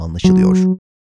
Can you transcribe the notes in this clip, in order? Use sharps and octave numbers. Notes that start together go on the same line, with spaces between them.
F#3